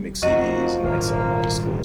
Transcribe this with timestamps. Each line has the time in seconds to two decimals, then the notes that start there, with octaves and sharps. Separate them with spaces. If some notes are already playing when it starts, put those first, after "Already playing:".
0.23 F2 C3 F3 A#3 F#4 D#5
0.83 D#1 G#1 A#3